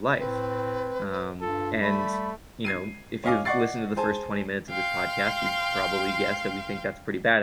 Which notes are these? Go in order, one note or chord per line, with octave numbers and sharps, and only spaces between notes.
A2 C4 B4
G2 F4 A4
G3 A3 B5
G#6 C7 D#7
C#5 D#5 F5 G#5 D6
D5 D#5 F#5 C#6 A6 C7
G#4 C5 G#5 A5
F5 G5 C6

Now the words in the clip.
life. Um, and you know, if you've listened to the first 20 minutes of this podcast, you probably guessed that we think that's a pretty bad